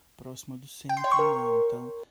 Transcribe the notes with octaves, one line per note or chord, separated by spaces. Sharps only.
G5
C6
C#5
C#6
A#4